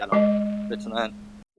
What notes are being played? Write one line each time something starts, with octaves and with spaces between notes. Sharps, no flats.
G#3 D#5